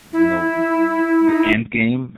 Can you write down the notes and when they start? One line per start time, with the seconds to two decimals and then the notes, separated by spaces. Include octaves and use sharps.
0.13 E4
1.27 D#4
1.34 E4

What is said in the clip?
you know, the end game.